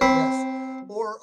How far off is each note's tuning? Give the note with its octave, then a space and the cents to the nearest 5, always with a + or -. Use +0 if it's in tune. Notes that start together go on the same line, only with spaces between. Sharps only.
C4 +0 C5 +45 B5 +0